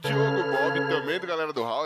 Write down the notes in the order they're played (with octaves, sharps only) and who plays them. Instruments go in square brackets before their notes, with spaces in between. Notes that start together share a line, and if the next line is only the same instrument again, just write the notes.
[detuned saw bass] C#3 [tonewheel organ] A4 B4 F6 [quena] G#6